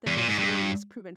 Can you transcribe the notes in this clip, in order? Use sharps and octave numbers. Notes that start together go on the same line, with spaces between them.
E2
A#2
G#2
G2